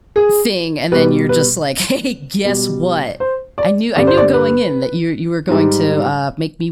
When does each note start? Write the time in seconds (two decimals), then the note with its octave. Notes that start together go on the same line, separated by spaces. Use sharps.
0.16 G#4
0.92 B2 G3 B4
1.29 B4
2.44 B2 G3
3.20 C5
3.58 D5
3.96 G2 D3 G3 D5
4.07 C5
4.17 D5
4.34 B4
5.48 G#2 G3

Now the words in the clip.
thing, and then you're just like, hey, guess what? I knew I knew going in that you you were going to uh make me